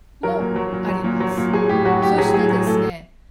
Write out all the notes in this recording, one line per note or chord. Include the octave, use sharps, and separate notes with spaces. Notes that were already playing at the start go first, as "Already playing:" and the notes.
F#3 A#4
A#2
F#3
A#2
F#3
A#2
F#3
A#2
F#3 G#4
A2 G4
F#3 F#4
A2 G4
F#3 G#4
A2 G#4
F#3
A2 A4